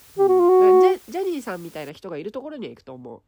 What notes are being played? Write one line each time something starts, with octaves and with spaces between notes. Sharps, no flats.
G4
F#4
F4
F#4